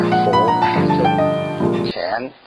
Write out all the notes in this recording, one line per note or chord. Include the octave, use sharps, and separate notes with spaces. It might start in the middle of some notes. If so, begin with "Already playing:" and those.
Already playing: A#2 F3 G#3
F#5
B5
A#5
A5
G2 D3 F3 A3
A5
G5
D#5
C2 A#2 F3 G#3